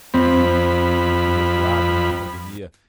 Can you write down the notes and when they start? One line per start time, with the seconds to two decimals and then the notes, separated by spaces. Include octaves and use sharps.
0.14 F2 C4 B5